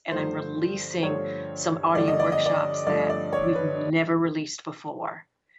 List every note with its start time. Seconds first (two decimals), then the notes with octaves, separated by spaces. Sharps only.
0.12 G2 D3 F3 A3 C5
1.03 G2 D3 F3 A3 C#5
1.94 G2 D3 F3 A3 D5
2.08 D#5
2.19 D5
2.32 D#5
2.46 D5
2.86 G2 D3 F3 A3 D5
3.10 D5
3.33 C#5
3.55 B4